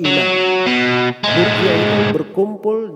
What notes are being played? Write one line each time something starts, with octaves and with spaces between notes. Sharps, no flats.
F#3
B2
A2 G#3